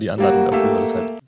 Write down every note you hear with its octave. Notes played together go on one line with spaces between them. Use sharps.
G3 A#3 F#4
A3 A#3 G4 E5